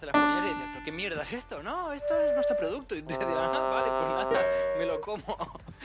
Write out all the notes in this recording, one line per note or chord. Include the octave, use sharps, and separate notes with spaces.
D4
D5
C3
A#4 C#5